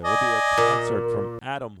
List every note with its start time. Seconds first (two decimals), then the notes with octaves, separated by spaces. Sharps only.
0.04 D5 D#5 G#5
0.57 A#2